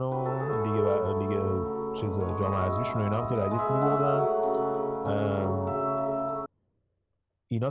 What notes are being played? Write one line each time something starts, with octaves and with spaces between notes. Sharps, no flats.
F#3 B4
A4
A3 G#4
A4
A3
A3
C#3
F#3
G#3 B4
C#5
G#3
D#5
B2
E5
G#3 E5
D#5
G#3
D#5
G#3
E5
A3 F#5
F#3
C#3
C#3
C#3
F#3
C#3 E5
C#3
A3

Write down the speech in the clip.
و لیگ لیگ چیز جام حذفیشون و اینا هم که ردیف میبردن. اینا